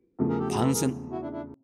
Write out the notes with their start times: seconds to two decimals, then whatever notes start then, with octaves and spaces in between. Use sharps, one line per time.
0.19 E2 C#3 F3 A3
0.28 G#4 A#4
0.39 G4 A4
0.50 F#4 G#4
0.59 A4 B4
0.73 G#4 A#4
1.11 E4 F#4
1.22 D4 E4
1.32 D4 E4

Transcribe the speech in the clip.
旁生，